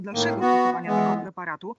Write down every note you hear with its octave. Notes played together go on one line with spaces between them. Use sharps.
A2 D#3 A#3
B3 F#4
E3 G#3 B3